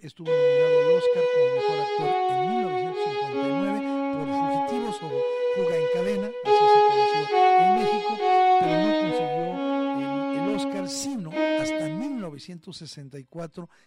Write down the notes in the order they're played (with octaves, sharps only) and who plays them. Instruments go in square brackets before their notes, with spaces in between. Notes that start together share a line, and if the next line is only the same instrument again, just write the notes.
[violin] B4
B4
G#4
F#4
G#4
C#4
C#4
C#4
G#4
B4
G#4
G#4
F#4
G#4
F#4
D#4
B3
C#4
C#4
D#4